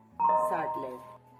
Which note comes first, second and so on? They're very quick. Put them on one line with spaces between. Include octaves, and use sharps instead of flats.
A#5 C6 D#5